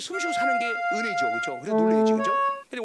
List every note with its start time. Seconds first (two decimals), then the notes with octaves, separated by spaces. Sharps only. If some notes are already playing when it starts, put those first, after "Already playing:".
0.13 F5
1.68 A3
2.19 C#5